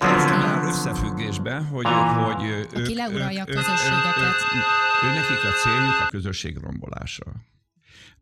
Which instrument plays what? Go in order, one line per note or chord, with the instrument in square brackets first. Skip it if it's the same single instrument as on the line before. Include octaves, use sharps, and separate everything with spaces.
[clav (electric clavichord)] D3 F3 F#3 B3 C4
A#2 E3 A#5
[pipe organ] G#4 C5 A5 D#6 F#6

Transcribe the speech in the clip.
Hát ezzel áll összefüggésben, hogy, hogy Aki ők, leuralja ők, a közösségeket. Ők, ők, ő nekik a céljuk a közösség rombolása.